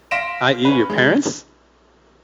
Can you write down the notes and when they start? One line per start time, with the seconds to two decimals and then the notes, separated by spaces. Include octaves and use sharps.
0.11 F5 C6 A#6 B6 D7 E7
0.65 C#4 B4
0.90 G#3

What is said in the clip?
i.e., your parents?